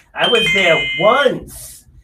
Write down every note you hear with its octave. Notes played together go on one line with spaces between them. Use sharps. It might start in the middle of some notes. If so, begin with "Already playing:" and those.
G7
D#7
C7
F#7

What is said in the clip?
I was there once